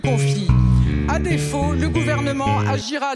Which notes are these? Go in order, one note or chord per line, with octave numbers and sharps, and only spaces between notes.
C#3
B1
D2
D3
E2
A#2
G#2